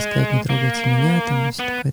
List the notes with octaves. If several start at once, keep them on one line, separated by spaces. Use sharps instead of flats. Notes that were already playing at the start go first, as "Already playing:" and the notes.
Already playing: G#3
A#3
B3